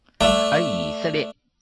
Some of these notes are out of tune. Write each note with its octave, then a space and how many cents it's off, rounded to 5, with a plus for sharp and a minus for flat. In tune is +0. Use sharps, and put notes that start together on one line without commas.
A3 +0 D4 +0 E5 +15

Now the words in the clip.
而以色列